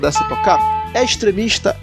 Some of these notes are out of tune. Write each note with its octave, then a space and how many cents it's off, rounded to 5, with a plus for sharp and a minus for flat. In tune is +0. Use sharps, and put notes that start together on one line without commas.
A4 -25